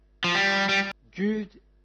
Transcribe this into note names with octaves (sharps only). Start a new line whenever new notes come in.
F3
G3
G3